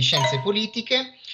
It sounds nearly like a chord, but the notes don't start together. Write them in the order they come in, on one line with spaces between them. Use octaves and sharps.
E5 B5 A#5 D#5